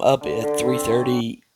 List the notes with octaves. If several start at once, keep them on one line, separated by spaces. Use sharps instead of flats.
D3
D3
C4
F#3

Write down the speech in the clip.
up at 3:30